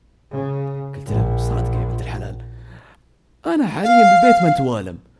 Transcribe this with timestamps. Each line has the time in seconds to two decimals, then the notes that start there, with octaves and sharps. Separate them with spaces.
0.31 C#3
1.06 A#1
3.84 F5